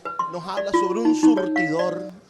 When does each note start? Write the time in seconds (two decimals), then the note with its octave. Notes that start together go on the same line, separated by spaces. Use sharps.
0.05 B4
0.19 C6
0.57 D5
0.74 F4
1.05 D#4
1.23 D#4
1.37 C#5
1.56 F5
1.79 D5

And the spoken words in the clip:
nos habla sobre un surtidor